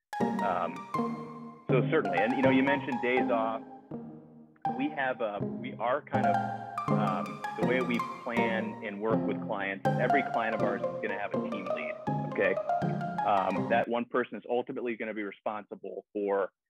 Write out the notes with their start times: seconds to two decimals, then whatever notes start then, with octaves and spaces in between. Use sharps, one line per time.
0.13 G#5
0.20 C3 G3 A#3 A#5
0.39 A#5
0.76 D6
0.94 D#3 A#3 C6
1.69 D3 G#3 C4
2.05 F5
2.17 G5
2.30 G#5
2.43 C3 F3 G#3 C4 A#5
2.67 A#5
2.92 G#5
3.17 D#3 G#3 C4 G5
3.91 D#3 A#3
4.65 D#3 A#3 G5
5.40 C3 F3 G#3
6.14 A#2 G#3 C4 G5
6.24 F5
6.34 G5
6.78 D6
6.88 D3 G#3 C4 C6
7.07 D6
7.26 D6
7.44 G#5
7.62 C3 F3 A#3 A#5
7.81 D6
7.94 D6
7.99 C6
8.37 A#2 G3 A#3 A#5
9.10 C3 F3 C4
9.85 D3 G#3 C4 G5
10.10 F5
10.34 F5
10.52 C5
10.59 C3 F3 A#3 D5
10.84 C5
11.09 A#4
11.34 C3 F3 A#3 C5
11.52 D5
11.66 D5
11.70 D#5
12.07 D3 G#3 C4 G#5
12.32 C5
12.44 D5
12.57 D#5
12.69 F5
12.82 D3 F3 G#3 G5
13.01 F5
13.18 G#5
13.37 A#5
13.50 A#5
13.55 C3 G3 C4 C6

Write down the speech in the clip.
Um, so certainly, and you know, you mentioned days off. We have a, we are kind of um, the way we plan and work with clients is every client of ours is going to have a team lead. Okay, um, that one person is ultimately going to be responsible for,